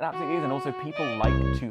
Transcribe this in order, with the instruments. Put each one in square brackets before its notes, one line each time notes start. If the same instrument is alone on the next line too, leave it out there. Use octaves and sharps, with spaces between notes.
[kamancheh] F#4
D5 D#5
[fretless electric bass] C2 [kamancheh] C#5